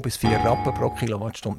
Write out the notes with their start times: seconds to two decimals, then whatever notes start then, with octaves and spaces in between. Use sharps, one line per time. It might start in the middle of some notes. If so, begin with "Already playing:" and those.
0.24 D2 G2 F4 F#5 G#5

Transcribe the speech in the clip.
bis 4 Rappen pro Kilowattstunde.